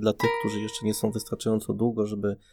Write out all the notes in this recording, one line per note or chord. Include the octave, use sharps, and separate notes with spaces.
A#4 B5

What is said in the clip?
dla tych, którzy jeszcze nie są wystarczająco długo, żeby